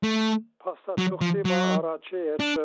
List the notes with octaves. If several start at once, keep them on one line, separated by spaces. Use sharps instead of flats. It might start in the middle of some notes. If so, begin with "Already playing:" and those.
A3
F#3
F3
F#3
D4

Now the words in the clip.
փաստաթուղթի մա առաջի հետ